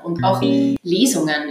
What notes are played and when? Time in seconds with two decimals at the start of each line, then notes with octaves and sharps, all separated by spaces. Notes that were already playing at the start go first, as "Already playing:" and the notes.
0.19 B2
0.42 G3 A#3 C#4